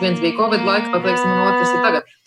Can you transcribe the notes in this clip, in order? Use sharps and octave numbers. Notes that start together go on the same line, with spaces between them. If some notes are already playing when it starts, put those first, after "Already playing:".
Already playing: A#3
A#3
B3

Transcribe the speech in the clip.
Viens bija Covid laikā, teiksim, un otrs ir tagad.